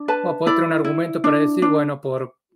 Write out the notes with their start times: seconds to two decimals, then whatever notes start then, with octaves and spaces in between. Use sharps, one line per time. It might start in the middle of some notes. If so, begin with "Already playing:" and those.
Already playing: D4
0.08 B4 A5
0.46 E4 D5
0.85 E4
1.24 D4
1.62 D4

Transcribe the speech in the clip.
o puedes tener un argumento para decir, bueno, por